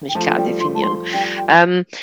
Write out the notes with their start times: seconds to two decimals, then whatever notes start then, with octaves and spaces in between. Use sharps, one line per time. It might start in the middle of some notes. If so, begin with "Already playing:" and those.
0.09 G5
0.15 F3 A3 A5
0.38 G3 G5
0.60 G3 C6
0.75 A5
0.83 F3 C6
1.13 G3 G5
1.37 G5